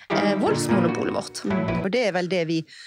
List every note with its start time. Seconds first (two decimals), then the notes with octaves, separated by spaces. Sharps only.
0.10 D#3 G3 D#4 E4 G4 G#4
0.46 A#2 D3
0.69 A#2 D3 A#3 B4
0.89 F#4
1.50 A2 F#3 E4
1.68 A#1 E4 B4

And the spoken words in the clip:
voldsmonopolet vårt. Mm. Og det er vel det vi